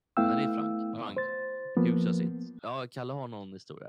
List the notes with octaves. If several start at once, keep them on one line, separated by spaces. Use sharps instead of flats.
A3 B3 E4 F5 G5 E6
C5 A6
F3 A#3 B3